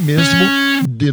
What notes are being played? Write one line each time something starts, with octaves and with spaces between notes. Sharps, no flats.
C#4